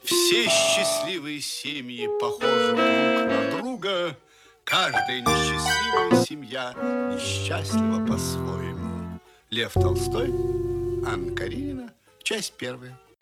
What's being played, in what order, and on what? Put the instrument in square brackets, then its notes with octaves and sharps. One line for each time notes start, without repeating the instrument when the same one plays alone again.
[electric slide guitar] F4
D4 E5 G5
[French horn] G#4
[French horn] A#3 [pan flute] A4 [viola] B4
[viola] C4 E4 [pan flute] C5
[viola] E3 C#4
[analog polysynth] D7
[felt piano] F#5 G5 G6
[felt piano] D#2 [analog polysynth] D6 A6
[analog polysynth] F#5 B5 G6
[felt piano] A4 C#6
[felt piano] A#2 F3 C4 [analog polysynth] B3
[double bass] B3 C#4
G2
A3
F2 C3
F2 A3
[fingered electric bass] F#1 B2 [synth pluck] F#2 [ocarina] F4 [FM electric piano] F#4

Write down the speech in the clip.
Все счастливые семьи похожи друг на друга, каждая несчастливая семья несчастлива по-своему. Лев Толстой Анна Каренина, часть первая.